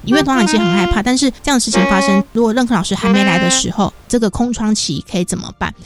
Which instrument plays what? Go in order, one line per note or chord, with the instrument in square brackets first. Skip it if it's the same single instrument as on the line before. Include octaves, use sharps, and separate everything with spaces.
[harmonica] G4
F4
D#4
F4
F3 A#3 C#4
A#3
C4